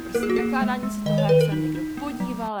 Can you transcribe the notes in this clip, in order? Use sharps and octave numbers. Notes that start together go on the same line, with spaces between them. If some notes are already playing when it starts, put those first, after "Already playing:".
Already playing: B3 E4
A#3 A#4
G#4
F#4
A#3 G#4
G#3
G#3
D#3 D#5
C#5
D#3 B4
A#4
D#4
D#4
B3
F#3